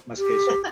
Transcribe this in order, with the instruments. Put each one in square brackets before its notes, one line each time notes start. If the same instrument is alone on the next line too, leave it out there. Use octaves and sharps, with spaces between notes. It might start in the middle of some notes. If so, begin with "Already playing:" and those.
[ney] G4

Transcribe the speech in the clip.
Más que eso.